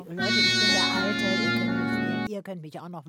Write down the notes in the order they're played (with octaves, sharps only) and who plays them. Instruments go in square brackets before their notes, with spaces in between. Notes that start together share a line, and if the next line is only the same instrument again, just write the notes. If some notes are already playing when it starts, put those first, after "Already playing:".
[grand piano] A#2 [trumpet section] F#4
[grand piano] A#2
C#4
[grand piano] G#3 [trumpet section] F4
[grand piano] A#2
A#2
[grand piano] C#4 [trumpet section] F#4
[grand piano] G#3